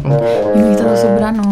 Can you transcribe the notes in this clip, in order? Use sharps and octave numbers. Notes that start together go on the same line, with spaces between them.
A#2
A#2
G#2
G#2
A#2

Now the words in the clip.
po? Yo no he visto Los Sopranos.